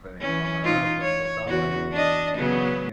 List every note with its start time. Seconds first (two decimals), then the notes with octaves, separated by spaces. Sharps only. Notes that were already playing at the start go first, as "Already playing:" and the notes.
0.21 E3 C#4
0.63 D#4 F4
1.02 C#5
1.46 E2 F#4
1.93 D4 D#5
2.38 C#3 F#3 B3